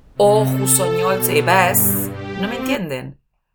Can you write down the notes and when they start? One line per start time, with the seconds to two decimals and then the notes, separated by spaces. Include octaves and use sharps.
0.14 C3
0.47 A4
1.02 B2
1.57 G2
2.09 G4
2.40 C4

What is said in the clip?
o 28 éves, no me entienden.